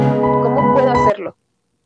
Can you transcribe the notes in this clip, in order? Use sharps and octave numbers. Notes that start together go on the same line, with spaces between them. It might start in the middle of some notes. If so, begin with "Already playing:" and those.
Already playing: C#3 G#3 B3
B5
C#3 G#3 B3 B5
B5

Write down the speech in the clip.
¿Cómo puedo hacerlo?